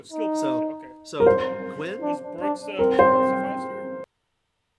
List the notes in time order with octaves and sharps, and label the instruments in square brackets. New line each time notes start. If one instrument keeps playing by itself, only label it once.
[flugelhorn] D#4
[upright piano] A#4
C5
[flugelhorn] D4
D4
[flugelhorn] C4 [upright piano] A#4
[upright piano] C5